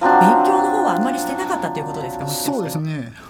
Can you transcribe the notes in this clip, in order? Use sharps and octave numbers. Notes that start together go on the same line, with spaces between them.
F3 F#3 C4 D4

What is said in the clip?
勉強の方はあんまりしてなかったということですか？そうですね。